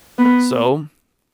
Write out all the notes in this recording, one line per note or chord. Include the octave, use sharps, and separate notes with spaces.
B3